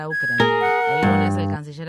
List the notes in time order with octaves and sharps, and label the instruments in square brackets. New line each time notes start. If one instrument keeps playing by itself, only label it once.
[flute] G#6
[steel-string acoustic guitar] G#4 [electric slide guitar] A#4
[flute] F#5
[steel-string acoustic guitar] G2